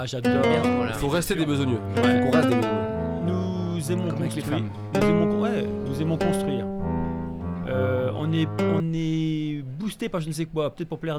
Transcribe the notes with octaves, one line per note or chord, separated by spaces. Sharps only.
F#2 B3
A#3
B3
G2
A#3
B3
B3
C4
B3
G#2 A3
E2
G2
G#2
A2
G#2
G#2
G3
G#3
F#2
G3
E2
F2
G2
G#2
G3